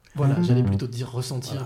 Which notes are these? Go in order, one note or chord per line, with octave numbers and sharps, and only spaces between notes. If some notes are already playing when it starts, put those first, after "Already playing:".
C#3
F3
B2
G2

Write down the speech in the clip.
Voilà, j'allais plutôt dire ressentir Voilà.